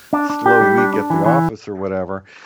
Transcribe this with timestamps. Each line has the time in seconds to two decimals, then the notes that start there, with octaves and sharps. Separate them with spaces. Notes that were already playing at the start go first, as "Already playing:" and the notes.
0.13 D4
0.30 D4
0.46 G4
0.61 G3
0.78 D4
0.94 D4
1.10 E3
1.26 E3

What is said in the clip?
slow week at the office or whatever.